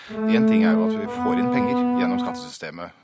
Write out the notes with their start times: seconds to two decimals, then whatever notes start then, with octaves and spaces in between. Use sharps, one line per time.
0.11 A3
1.07 B3